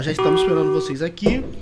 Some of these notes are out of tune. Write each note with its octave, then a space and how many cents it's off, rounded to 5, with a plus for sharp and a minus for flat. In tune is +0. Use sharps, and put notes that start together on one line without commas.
F#4 +45 B5 -40 D6 +0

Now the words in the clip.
Já estamos esperando vocês aqui.